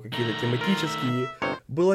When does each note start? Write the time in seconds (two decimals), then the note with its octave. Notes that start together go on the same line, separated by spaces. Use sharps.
0.13 D#3 A3 A#5
0.61 F4 A#4
0.85 E5
1.42 G1 C3 C5 C#5